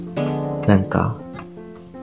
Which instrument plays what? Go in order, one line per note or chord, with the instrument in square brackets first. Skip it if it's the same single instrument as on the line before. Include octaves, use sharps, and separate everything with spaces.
[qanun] D3 G#3 B3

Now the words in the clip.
なんか、